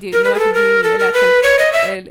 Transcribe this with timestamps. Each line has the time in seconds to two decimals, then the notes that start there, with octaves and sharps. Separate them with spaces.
0.13 A#4
0.24 B4
0.35 G#4
0.39 A4
0.54 A#4
0.84 A4
0.99 A#4
1.13 B4
1.43 C#5
1.59 D#5
1.73 E5